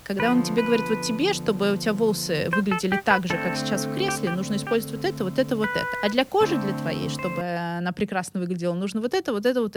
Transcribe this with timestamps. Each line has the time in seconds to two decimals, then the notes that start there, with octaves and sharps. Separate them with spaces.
0.19 D3 F3 B3 B4
0.58 B4
2.53 C5
2.71 A4
2.92 G4
3.11 B4
3.30 D3 A3 C4 A4
4.08 G4
4.27 G4
4.67 G4
5.64 B4
6.41 D3 A3 C4
7.19 C5